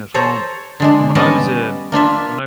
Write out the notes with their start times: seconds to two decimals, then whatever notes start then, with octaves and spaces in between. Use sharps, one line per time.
0.14 A4 C5 C#5 A#5
0.80 D3 G#3 D4
1.15 G3 B3 C#4 D5 D#5 A5
1.92 A#3 D4 F4 E5